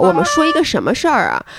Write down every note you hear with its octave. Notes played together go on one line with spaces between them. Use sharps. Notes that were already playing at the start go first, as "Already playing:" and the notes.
C4
F4
C#4
F4
D5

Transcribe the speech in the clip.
我们说一个什么事儿啊？